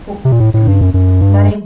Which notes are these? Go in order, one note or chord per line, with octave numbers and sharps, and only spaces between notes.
C3
A#2
A2
A2
G2
F#2
F#2
G2